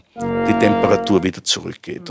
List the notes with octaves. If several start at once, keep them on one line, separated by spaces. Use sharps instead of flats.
F#1 A#3 F5